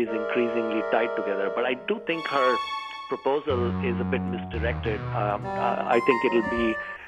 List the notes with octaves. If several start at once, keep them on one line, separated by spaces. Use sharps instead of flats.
G#3 A#4 D5 E5
A5 C#6
F#2
D#2
B2
G3
C6
A#5
F#3
D5